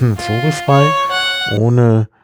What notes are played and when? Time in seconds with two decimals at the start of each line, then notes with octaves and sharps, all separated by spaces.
0.17 F4
0.70 C#5
1.11 F#5